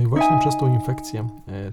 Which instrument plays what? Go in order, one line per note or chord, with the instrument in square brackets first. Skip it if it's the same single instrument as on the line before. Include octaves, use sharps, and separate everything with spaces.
[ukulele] D#4 E5 G#5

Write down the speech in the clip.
i właśnie przez tą infekcję e,